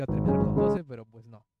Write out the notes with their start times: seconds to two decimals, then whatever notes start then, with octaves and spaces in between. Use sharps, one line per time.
0.08 G#1
0.24 F#2 C#3 G#3 C#4
0.39 G#1
0.56 C#3 G#3 C#4